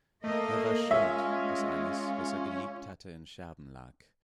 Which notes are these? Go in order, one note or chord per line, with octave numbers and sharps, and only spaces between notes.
A3 A#3 D#5
G#3 C#4 F4 E5